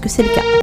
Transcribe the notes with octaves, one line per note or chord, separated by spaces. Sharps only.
A#4